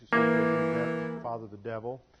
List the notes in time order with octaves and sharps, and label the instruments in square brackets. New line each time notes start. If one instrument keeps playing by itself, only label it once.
[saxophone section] E3 [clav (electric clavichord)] A#3